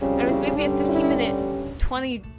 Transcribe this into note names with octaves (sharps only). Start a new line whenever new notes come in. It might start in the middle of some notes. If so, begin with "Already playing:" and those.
Already playing: F2 C#3 G3 C#4
E4
G2 D3 G3 C#4 D4
E4